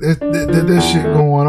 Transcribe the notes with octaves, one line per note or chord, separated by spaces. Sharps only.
D4
F3
E2
A3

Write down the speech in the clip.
that that, that, that shit going